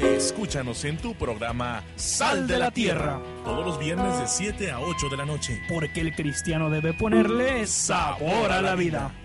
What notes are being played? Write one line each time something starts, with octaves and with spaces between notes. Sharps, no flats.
C#4 F#4 G#4 C5 D#5
B2 D6
G#3 A#3
B3 F#5
C6
B6
G#6
D#7
A3 F4 D6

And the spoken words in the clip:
Escúchanos en tu programa Sal de la Tierra. Todos los viernes de 7 a 8 de la noche. Porque el cristiano debe ponerle sabor a la vida.